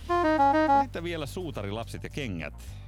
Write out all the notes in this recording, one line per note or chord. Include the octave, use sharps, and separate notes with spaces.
F4
D#4
C#4
D#4
C#4